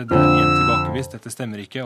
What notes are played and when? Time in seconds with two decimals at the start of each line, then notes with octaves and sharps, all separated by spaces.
0.11 F2 D3 E6